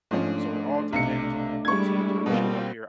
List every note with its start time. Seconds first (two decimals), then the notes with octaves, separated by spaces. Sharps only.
0.11 G#2 F3 A3 C#4 D4
0.93 B1 C3 C#7
1.65 G3 G#3 E4 C#6 G#6
2.26 B2 G3 A#3 C4 F4